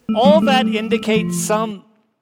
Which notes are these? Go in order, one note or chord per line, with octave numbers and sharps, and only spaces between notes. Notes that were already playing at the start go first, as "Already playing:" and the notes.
A3
G3
A3
A3
F3